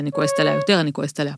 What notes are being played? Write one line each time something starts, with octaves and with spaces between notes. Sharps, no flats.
C#5